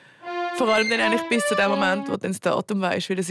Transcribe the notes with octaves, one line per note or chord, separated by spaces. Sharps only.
F4
C7
E4
D5
C#4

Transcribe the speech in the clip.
Vor allem dann eigentlich bis zu dem Moment, wo du das Datum weißt, weil es